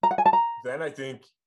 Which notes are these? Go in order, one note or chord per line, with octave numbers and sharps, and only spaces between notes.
A#5
F#5
G#5
A5
A#5